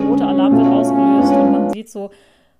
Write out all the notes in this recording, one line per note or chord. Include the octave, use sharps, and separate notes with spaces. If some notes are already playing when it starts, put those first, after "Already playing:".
Already playing: D3 G#3 C#4 D4 G#4 B4
B2 A3 F4 A4
C#4
G#3 B3 D4 F4